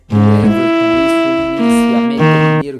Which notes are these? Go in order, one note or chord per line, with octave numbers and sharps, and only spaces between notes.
G#2
E4
A#3
D#3